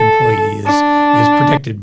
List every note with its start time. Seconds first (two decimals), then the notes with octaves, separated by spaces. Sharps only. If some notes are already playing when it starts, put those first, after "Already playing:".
Already playing: A4
0.66 D4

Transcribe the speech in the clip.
employee is is protected